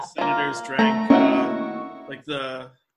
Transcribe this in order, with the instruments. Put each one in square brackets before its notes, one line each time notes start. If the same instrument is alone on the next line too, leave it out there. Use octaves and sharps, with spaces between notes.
[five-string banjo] A#3 F4
[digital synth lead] A3 [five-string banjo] A#5
[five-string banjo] D#3 E4 F#4 [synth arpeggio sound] A#3 C#4 [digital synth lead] C#6